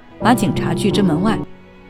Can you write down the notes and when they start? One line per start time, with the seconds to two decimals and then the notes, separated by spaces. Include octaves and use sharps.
0.20 C2 A#2 G3 D5
0.56 C2 A#2 G3
0.91 F2 D3 F#3
1.26 D3 F#3